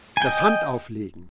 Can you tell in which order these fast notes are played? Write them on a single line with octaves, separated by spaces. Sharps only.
G#5 G5 D#5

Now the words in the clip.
das Handauflegen.